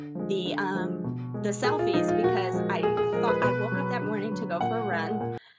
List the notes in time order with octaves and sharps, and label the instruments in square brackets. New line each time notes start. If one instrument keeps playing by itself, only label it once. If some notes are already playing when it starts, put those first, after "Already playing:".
Already playing: [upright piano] D3
F3 G#3
D3
F3 G#3
B2
G#3
A#2 G#4
F4
F3 G#3 D#4
F4
A#2 F#4
F3 G#3
A#2 G#4
G#4
F3 G#3 A#4
B4
B2 B4
F#3
D3
F#3
A#2 F#5
G#3
A#2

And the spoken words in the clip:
the um the selfies because i thought i woke up that morning to go for a run